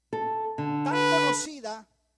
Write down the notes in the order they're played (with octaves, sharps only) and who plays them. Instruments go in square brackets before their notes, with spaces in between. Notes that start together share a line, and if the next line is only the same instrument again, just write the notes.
[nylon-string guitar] A4
D3
[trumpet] B4